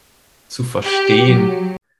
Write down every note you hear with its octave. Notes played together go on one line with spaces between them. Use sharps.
G4
F#3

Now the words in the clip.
zu verstehen,